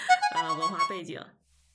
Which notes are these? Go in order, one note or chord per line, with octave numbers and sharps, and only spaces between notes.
F#5
G#5
B5
C#6
C#6
C#6